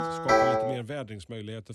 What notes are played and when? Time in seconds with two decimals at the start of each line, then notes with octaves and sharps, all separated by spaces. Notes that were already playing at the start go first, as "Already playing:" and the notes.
Already playing: E3
0.29 A2 E4 G4